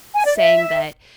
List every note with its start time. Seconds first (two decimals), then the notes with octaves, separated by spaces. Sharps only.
0.14 G#5
0.26 D5
0.37 E5